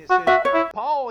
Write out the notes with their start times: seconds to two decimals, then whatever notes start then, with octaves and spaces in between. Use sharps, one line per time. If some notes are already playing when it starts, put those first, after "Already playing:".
0.10 F#4
0.27 F#4 E5
0.45 C#5
0.54 E4